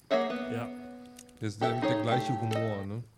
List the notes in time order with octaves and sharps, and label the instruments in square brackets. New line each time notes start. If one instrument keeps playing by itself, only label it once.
[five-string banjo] A#3 G#4 C#5 E5 F#5
B3
G4 A4 E5
D#4 G#4 C#5
A3 G4
A4 D#5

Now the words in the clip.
ja. Das ist nämlich der gleiche Humor, ne?